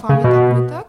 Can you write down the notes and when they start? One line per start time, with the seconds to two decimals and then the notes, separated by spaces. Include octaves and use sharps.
0.09 C#3
0.24 B2